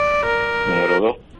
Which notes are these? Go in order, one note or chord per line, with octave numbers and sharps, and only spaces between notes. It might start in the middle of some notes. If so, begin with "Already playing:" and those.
Already playing: D5
A#4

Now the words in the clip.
Número dos,